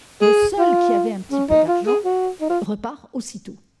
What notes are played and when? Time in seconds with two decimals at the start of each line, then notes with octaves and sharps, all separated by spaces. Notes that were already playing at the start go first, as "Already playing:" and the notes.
0.22 G#4
0.58 F4
1.31 C#4
1.50 D#4
1.68 F4
1.86 G#4
2.05 F#4
2.41 D#4
2.50 F4